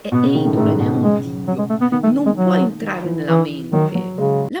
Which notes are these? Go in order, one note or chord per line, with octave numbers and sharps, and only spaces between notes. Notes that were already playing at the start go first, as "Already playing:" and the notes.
B2 B3
C#3
D#3
A2
G#2 A3
A2
B2
C#3
G#3
F#3
G#3
A3
B3
D#3 B3
A3
G#3
F#3
D#3
E3
E3
D#3 F#3
F#3
C#3 G#3